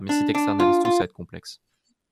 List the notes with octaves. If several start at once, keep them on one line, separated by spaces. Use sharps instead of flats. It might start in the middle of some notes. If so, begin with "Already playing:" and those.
D4
D4
F4
F4